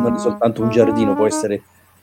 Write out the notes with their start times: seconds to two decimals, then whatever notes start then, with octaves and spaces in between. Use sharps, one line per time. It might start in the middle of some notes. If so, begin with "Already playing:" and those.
Already playing: G#3
0.59 A3
0.81 C#4
0.91 D4
1.01 C#4
1.16 D4
1.31 D#4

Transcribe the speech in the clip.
Non è soltanto un giardino, può essere